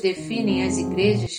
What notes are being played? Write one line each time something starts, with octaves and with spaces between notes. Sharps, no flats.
D#3
C3
F2
G#3
F#3
A#2